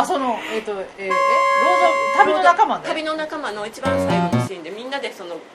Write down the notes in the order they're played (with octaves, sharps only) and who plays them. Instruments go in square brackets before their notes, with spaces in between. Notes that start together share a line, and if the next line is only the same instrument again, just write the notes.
[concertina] C#5 C6
[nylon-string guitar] F#2
F3
B2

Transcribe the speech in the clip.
あそのえっ、とえーえロード旅の仲間で旅の仲間の一番最後のシーンでみんなでその